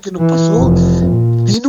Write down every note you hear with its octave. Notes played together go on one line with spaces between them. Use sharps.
E3
F1
A#2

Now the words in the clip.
que nos pasó tiene